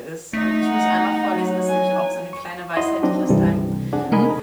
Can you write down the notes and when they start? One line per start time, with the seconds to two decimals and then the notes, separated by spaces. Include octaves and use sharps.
0.33 A3 D#4
0.63 F#5 A#5
1.34 F#3 F#4
1.68 G#5
2.33 C#6
2.77 E4 D#5 F#5 C6
3.03 F#3 C4 D4 D#4
3.29 C#2 G2 C3 E3 G3 A4
3.93 C4 D4 G#4 F#5
4.12 C3 D#4 A#4 D#5 G#5 B5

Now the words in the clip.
ist. Und ich muss einmal vorlesen, das ist nämlich auch so eine kleine Weisheit, die ich aus deinem mhm. Buch